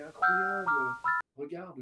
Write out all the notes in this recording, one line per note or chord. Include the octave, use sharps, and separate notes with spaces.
F#5 E6 F6 G6
A#5 D6 F6
B5 E6 F6 A6